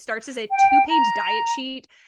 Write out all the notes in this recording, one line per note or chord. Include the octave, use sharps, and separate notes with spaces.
G5
A#5